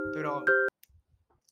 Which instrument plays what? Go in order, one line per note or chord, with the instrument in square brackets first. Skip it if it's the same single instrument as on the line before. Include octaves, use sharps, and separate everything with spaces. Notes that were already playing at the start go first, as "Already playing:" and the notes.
Already playing: [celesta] D#4 G4 C5 F6
G4 C5 F6 G6